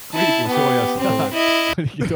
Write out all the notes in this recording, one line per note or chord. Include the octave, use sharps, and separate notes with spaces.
E4 A5
B3 G4
C4
E4 D#5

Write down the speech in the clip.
kõigusoojased, Robert. oligi